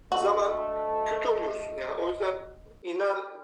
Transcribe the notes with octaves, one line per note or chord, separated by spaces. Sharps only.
D2 A3 F#4 D#5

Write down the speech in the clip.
zaman kötü oluyorsun ya. O yüzden inan